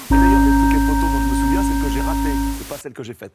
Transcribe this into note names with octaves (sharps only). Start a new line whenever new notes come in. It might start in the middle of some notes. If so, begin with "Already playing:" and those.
G#1 C#4 A#5 G6